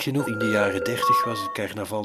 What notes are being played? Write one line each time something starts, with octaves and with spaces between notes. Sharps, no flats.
B4
B4
B4
B4
C#6
E5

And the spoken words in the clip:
genoeg, in de jaren 30 was het carnaval